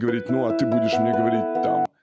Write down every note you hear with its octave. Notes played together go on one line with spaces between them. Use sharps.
B4
E4
E4
E4
B3
B4
A4
B3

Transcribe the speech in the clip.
говорить, ну, а ты будешь мне говорить там,